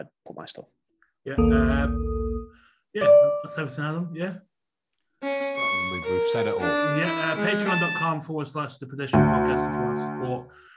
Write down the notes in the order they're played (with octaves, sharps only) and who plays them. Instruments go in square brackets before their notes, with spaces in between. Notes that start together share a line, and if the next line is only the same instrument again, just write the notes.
[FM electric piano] A#1 D#2 A#3 A4 D#6
[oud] D5
[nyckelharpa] C#4
C#6
A#4
D4
E4
G#3
A5
[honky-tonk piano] D2